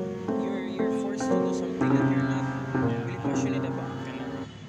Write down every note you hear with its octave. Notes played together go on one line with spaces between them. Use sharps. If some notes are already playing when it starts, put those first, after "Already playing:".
Already playing: F#3 A#3
A3 C4
A3 C4
C4
F#3 A#3
C3
C#3
C3
C3
A#2
C#3
C3